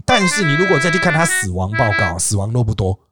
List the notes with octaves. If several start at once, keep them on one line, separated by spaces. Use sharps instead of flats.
D5
C5
D4
E4
D4
E4
F#4
E4
E4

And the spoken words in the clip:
但是你如果再去看它死亡报告，死亡都不多。